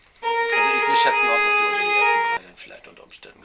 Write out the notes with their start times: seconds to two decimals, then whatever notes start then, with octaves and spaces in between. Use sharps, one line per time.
0.23 A#4
0.52 G#4
0.82 A#4
1.12 G#4
1.72 G#4
2.01 A#4